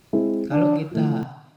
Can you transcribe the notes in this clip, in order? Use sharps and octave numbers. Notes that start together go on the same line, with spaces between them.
G#3 C4 E4 G#4
D4
F3 A3 E4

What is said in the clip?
Kalau kita